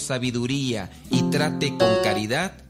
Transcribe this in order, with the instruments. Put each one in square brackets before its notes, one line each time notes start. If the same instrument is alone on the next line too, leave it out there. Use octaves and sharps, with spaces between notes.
[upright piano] C3 F3
[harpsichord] F#3 [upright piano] F4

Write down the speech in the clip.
sabiduría y trate con caridad